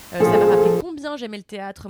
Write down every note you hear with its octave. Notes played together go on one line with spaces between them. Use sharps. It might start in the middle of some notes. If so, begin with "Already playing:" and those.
F3 G#4 A4